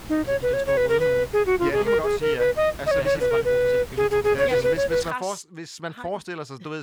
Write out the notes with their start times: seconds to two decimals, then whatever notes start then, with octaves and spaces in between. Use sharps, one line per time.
0.09 D#4
0.27 C#5
0.43 B4
0.53 C#5
0.67 C#5
0.77 B4
0.89 A#4
1.00 B4
1.33 G#4
1.46 F#4
1.59 F4
1.73 G#4
1.85 A#4
2.03 G#4
2.21 A#4
2.38 B4
2.56 D#5
2.86 D#5
2.91 C#5
3.05 C#5
3.21 B4
3.31 A#4
3.45 B4
3.97 G#4
4.11 G#4
4.24 G#4
4.37 C#5
4.50 B4
4.63 B4
4.77 C#5
4.90 B4